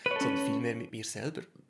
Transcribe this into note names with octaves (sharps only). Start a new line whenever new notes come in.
C#4 A4 B4 C#5